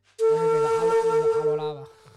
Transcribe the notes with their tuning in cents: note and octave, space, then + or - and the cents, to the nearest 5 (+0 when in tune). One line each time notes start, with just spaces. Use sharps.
A4 +45